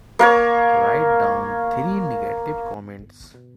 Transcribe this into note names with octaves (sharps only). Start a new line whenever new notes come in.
A#3 A#4 C#5